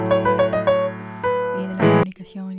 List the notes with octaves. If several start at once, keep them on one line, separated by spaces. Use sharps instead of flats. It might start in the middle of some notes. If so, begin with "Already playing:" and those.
Already playing: A2 F#3 A3
C#5
B4
C#5
D#5
C#5
B4
A2 E3 G#3